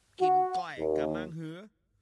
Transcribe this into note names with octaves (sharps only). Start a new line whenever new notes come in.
F#4
D#2